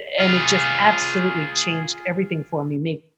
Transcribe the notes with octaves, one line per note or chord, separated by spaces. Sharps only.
F4 G#4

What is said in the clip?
and it just absolutely changed everything for me, made